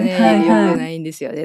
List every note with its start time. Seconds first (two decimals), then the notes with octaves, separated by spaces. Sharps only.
0.22 E4 A#4 G5
0.46 A5
0.58 A#5